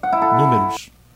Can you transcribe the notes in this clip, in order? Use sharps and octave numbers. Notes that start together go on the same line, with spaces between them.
F#5
E4
A4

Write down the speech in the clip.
números,